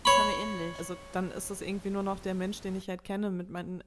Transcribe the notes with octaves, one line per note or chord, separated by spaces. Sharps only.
C#5 B5